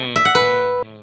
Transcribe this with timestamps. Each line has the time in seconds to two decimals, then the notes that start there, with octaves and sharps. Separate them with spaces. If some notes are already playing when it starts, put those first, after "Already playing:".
0.16 E5
0.25 F#5
0.35 B4